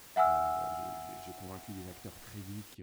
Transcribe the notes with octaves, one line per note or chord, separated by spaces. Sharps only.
E5 F#5 G#5 E6 F6